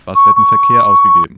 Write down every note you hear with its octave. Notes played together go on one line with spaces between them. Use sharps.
C#6
C#6